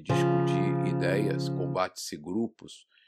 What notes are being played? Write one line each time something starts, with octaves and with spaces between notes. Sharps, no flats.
C#3 F3